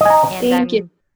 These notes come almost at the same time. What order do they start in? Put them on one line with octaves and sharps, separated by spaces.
D#5 G#5 A#5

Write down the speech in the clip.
And Thank I'm you.